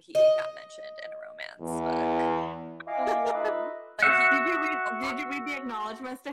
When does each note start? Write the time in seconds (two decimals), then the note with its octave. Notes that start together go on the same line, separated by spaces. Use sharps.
0.15 D#5
1.61 E2
2.87 E4 D#5 F5 G#5 D6
3.34 D#4 F4 A4 B4 D#5 E5
4.02 F#4 E5 F#5